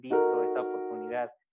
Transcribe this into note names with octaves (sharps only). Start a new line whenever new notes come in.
D#4 F#4 A4 A#4